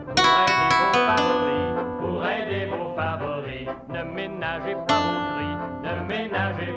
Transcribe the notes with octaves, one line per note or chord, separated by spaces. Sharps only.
F#4
E4
F#4
E4
B3
D4
D4